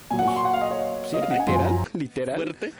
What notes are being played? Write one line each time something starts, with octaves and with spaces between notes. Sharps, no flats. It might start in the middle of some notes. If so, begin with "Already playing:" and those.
A#2 F#3 G#5
F#5
C#6
C6
F#5
F5
D#5
C#5
D#5
F5
F#5
G#5
F#2 F3 C6
G#5
A#5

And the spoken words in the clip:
pues, sí, literal, literal, ¿Fuerte?